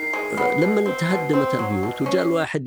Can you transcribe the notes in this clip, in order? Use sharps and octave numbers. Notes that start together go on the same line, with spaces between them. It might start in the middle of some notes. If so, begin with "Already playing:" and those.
Already playing: D#3 C7
G#3
B3
B2
C4
B2
C4
F#3
B2
C#4